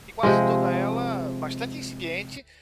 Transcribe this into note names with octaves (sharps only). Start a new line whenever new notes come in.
C3 F3 G#3